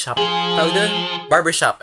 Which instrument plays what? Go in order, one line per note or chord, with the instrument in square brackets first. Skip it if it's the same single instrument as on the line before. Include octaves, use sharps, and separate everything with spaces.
[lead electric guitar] F3 [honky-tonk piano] G#4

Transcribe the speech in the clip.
shop, tawag doon, barbershop,